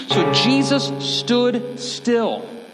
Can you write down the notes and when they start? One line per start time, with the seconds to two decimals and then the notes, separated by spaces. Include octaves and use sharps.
0.10 C#3 G3 A4 D5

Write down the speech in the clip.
So Jesus stood still.